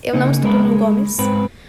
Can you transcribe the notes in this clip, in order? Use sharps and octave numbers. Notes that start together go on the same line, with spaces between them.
C#3 A#3 D#4
G#3 A#4 B4
G#3
G#2 C4 B4